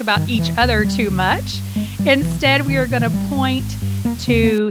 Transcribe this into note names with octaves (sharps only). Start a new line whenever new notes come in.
G2 D#3
G3
E1 E3
D#2 C#3
G#3
E1 G3
D#2 C#3
G1
G2
G1 G#3
G2 G3
B1 E3
A#2
B1 D#3
A#2
D#3
E3
G#1 G3
G2
G#1
G2
E1 A#3
E2 C#3 B3
A#3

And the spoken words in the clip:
about each other too much. Instead, we are going to point to